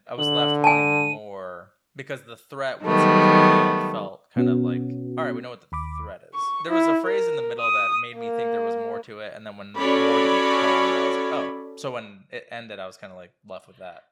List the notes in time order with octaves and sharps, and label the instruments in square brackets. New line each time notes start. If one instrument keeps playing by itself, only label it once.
[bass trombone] D3 [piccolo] F#7
[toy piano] G#5 A5 [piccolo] D#7
[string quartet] D#3 F#3 G3 A3 B3
[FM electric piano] B2 B3 C#4 F#4
D#2 B5 D6
[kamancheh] C#6
E4
A#4
D#6
A#3
[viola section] C#4 F#4 A4 C#5 D5 B5